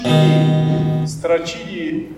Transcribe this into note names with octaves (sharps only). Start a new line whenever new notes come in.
B2 D#3